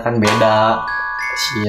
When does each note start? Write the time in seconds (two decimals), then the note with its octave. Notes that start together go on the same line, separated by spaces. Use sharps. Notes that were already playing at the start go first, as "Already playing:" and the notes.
0.25 A5 B5 C#6 D6 F#6
0.88 G#6
1.19 A6 C7 C#7